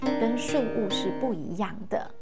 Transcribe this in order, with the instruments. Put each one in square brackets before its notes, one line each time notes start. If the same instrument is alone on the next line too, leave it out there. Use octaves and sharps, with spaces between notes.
[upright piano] C4
[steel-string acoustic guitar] D#3 [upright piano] D4
[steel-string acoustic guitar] D#3
[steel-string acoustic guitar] D#3 [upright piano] C4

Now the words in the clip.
跟税务是不一样的。